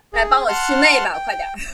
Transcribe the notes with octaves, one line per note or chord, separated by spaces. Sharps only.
G#4
F#5 A5 C6 F6 F#6
G5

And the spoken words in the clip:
来帮我祛魅吧，快点儿，